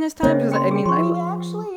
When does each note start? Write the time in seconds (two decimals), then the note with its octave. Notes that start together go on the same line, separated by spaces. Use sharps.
0.23 C#3 A#3 C4 C#5 D#5 E5
0.52 G5 B5 C6
0.71 G#4 G5
0.86 F3 C6 C#6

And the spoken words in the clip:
this time? Because I mean, I, We actually,